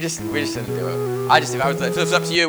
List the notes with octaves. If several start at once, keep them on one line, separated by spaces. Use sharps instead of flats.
G#2 E4
G#2
B2
B2 G#4
G4
G#4
F#4
G4
F#4
F#4
E3 G#4 A#4
F3
E3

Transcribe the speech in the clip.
just, we just shouldn't do it. I just, if I was, if it was up to you,